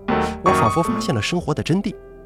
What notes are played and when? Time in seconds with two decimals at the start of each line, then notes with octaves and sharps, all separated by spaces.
0.08 D#2 D#3 F#3 A3
0.46 F#2 D#3 F#3 A#3 C#6
0.58 D#6
0.66 C#6
0.85 A#2 A3